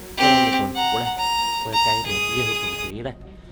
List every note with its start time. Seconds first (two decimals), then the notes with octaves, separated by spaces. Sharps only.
0.17 C4 G4
0.75 F#5 A#5
1.18 A#5
1.73 A#5
2.06 G#4 D#6